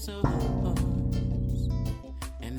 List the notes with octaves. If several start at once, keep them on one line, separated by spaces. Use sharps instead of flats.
F#1 B1 F#2